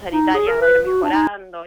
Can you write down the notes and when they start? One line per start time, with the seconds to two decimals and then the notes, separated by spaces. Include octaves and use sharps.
0.13 D#4
0.34 G#4
0.48 A#4
0.62 B4
0.86 F#4
1.03 D4
1.11 D#4